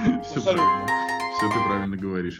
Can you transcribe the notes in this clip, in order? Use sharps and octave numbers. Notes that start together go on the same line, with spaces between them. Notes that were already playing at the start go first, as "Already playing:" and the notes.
Already playing: A#3 F4 G#4
C4 F4 G#4 C6
A#5
A#5
C6
A#5
A#3 D4 G4 C6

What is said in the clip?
Все правильно. Все ты правильно говоришь.